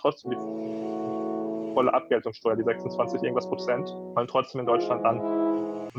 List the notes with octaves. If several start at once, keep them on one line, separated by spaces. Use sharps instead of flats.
E2 C#3 E3 A3 F#4
F#4
E2 B2 F#3
F4
F#4
G#2 E3 G#3 F4
E4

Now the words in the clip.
trotzdem die volle Abgeltungssteuer, die 26 irgendwas Prozent, fallen trotzdem in Deutschland an. Und